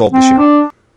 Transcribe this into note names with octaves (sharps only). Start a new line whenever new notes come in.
C4
D4